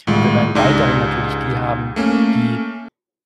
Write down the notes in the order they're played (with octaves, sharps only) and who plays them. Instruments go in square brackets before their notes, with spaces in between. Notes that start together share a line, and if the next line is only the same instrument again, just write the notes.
[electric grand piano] C2 F4 [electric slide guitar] A2 D#3 G#3
[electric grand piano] C#2 G#2 [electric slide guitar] D4 D#4 G4
[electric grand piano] A3 A#3 C#4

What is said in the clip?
Und wir werden weiterhin natürlich die haben, die